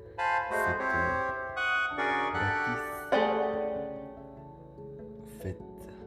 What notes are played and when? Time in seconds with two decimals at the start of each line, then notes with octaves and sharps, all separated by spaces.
0.18 C5 F5 G#5 A5 B5
0.50 G#3 A3 F#4 C5
0.79 C4 G4 C5 C#5
1.56 F#5 C#6 D#6 F#6
1.98 C#4 F#4 G#4 A#4 D5 C#6
2.34 G4 A4 D5 F#5 F#6
3.12 A3 G4 G#4 D5 F#5